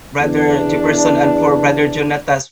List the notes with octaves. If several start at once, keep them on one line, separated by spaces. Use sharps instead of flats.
E2 D4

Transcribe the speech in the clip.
Brother Jefferson and for Brother Jonatas,